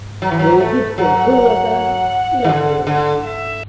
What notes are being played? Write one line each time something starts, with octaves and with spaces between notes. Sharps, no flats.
F#3 B4
E3
F#3
A3
F#3 F#5
E3
D3
D3
E5